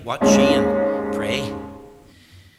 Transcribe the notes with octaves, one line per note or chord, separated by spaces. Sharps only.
D#2 G#2 G#3 C#4